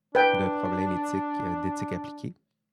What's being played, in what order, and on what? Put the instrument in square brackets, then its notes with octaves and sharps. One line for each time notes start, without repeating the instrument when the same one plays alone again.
[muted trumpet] D4 [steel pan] B4 G5